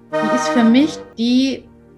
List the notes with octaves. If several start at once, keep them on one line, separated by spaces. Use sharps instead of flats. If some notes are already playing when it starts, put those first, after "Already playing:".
D#3 D#4 D#5
G2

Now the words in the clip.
die ist für mich die,